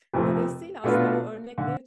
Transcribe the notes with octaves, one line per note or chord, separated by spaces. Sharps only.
F1 F2 C3 F3 A3
B2 A3 D4 F4 B4
D3